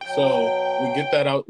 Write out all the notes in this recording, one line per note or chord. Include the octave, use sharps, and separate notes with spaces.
B2 F#3 G5